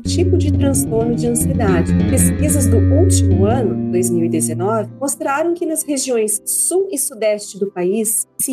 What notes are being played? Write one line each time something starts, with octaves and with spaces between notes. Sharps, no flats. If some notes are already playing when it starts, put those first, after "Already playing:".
F#2
F#2
B2
A#2
C#3
D#3
C#3
D#3
D#3
D#3
F2
F#2
F2
F2
G#2
F#2
F2
F2
F#2
G#2
A#2